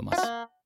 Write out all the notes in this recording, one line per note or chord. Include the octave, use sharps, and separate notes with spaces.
F4
F#4
A#3